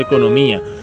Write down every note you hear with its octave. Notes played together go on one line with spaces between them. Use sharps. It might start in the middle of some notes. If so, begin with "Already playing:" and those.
Already playing: D#5
G#4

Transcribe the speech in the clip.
economía.